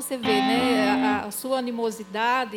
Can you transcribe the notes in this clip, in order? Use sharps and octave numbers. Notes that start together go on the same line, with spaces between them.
F2 C4 G5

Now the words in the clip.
você vê, né, a, a sua animosidade